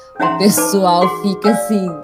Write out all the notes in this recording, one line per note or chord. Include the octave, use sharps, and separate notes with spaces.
C#4 D#4 E5 F#5 A#5 C6
D#4 B4 A5 D6
F#4 G#4 F#5 C6 D6
D5 F5 G#5 E6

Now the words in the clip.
o pessoal fica assim,